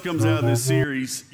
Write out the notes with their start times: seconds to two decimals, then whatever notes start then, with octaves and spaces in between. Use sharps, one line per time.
0.18 A2
0.40 A#2
0.61 C3